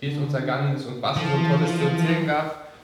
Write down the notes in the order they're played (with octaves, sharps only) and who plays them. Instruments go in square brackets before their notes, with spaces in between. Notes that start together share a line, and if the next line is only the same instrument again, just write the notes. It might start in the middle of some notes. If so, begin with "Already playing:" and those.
[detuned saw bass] D3
[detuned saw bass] E3 [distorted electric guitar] F3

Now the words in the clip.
wie es uns ergangen ist und was es so Tolles zu erzählen gab